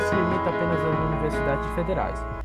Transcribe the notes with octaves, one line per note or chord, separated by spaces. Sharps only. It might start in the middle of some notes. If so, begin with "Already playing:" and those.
Already playing: G#3 B4
A2
A2
G#3
G#3
A2
A2
G#3